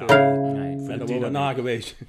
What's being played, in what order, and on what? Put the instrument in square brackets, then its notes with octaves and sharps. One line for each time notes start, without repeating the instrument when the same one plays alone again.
[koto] C#3 E4 F5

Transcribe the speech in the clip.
eh nee. Voor en de dan worden we nagewezen.